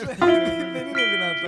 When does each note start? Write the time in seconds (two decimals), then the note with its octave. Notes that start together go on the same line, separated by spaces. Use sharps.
0.21 F4
0.27 E4 F6 B6 D7 G7
0.95 F6 B6 D7 G7